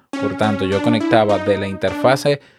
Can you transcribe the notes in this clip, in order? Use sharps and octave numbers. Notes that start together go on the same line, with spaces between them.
C#4
C#4
D4
E4
D#4
D4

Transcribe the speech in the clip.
Por tanto, yo conectaba de la interfase